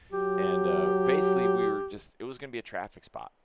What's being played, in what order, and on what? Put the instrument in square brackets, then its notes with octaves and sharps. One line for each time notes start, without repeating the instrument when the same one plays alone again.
[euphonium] F#3 [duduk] G4